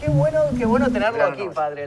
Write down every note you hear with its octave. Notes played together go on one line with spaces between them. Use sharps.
D3
B3
A3
B3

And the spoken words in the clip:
Qué bueno, qué bueno tenerlo aquí, padre.